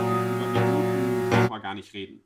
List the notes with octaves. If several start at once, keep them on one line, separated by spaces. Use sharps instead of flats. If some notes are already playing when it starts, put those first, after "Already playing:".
Already playing: A#2 F#3 D#6
A#2 F#3
A#2 F#3